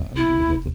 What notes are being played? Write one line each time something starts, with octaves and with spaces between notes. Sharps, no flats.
E4